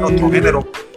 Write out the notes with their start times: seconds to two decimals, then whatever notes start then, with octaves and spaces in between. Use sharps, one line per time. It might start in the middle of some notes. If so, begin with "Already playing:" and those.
Already playing: F#3
0.09 E3 F#4
0.20 E4
0.30 B1 F#4
0.42 G#4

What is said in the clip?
nuestro género,